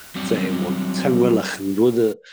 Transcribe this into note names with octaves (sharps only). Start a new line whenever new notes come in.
F#3 G3 C4 D4 F#4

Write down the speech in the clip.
在我参观了很多的